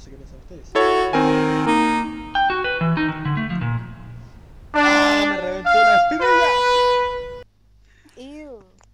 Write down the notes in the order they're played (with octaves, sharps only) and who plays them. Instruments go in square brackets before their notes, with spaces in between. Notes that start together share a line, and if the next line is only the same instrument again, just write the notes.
[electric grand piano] E4 A4 C#5 [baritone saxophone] F#4
[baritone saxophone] D#3 [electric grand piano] C4 A#4 G#5
[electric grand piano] A#3 [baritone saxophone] D#4
[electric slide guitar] G5
F#4
B4
E3
D#4
D#3
D3
A3
F3
A#2
[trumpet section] D4
F5
B4